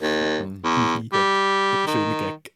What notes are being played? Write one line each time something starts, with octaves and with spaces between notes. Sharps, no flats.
D#2
E2
G3
D#3